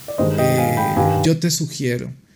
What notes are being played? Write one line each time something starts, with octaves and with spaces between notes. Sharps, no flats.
D5
G2 D#3 G#3 C5 D#5
D#5 G5
F5 G#5
G5 B5
G2 D#3 G3 F5 G#5